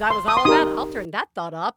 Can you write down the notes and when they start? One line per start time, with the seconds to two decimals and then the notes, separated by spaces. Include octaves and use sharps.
0.10 C6
0.28 D#6
0.37 C6
0.45 D#4 G4 A#4 D#6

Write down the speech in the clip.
I was all about, I'll turn that thought up.